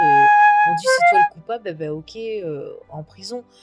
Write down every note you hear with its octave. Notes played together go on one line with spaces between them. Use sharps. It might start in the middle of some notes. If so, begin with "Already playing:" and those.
Already playing: G#5
C5
F5
G#5